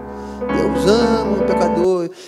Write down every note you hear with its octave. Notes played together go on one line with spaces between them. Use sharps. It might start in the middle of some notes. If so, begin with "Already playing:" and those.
Already playing: C#2 B2
B3
C#2 C#3 E3 C#4
B3
A3
G3
B3
A3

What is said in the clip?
Deus ama o pecador.